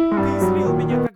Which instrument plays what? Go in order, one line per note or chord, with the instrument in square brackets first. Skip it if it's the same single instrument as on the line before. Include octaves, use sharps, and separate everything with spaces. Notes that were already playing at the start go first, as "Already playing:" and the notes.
Already playing: [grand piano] E4
[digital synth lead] G#3
[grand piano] G2 [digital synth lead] G3
[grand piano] F#3
[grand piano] A#2 [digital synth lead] D#3
[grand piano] B3